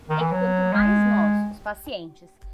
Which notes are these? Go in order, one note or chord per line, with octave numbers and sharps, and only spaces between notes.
D#3
E3
F#3
G#3